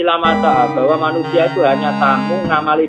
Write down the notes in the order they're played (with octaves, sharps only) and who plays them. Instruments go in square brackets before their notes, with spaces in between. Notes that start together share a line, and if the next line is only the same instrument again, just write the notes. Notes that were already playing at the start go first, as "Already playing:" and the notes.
[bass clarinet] E2 [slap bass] G#3 [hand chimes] A#4 G5 B6 [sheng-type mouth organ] B5 D6
[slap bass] C#3 D4 [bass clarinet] D#4
[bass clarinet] B2 [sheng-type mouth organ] A#5
[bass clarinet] D#3
G#3
[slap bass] D#3 A3 C#4